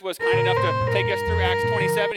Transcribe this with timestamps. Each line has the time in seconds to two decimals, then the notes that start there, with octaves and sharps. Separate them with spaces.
0.21 A#4
0.33 A#2 D3
0.56 A2 C3 C5
0.81 G2 A#2
0.92 A#4
1.04 G2
1.27 F2
1.45 G2
1.63 G2 A#2
1.80 D3 F3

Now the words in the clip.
was kind enough to take us through Acts 27.